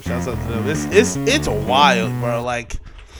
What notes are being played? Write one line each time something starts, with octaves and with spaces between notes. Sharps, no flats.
F2
E1
G#2
D2
F#2
C#3
D2
F#1
G2
F#3
B2